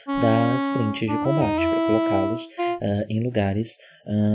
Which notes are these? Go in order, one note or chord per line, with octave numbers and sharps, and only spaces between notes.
C#4
D4
E4
D#4
E4
F4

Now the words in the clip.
das frentes de combate, para colocá-los uh, em lugares